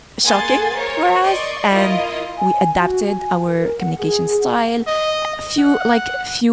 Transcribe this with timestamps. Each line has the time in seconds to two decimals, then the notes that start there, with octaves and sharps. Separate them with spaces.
0.23 A#3 G#4 F#5 G#5 C6 A6
0.76 A#4 C5 C#5
1.23 D5 D#5 C6 C#6
1.70 E4 F4 A#4 D#5
2.38 G#5
2.78 F#4
3.03 G#5
3.46 A#4
3.79 F#5
3.97 G#4
4.39 F#5
4.87 D#5
5.59 F#5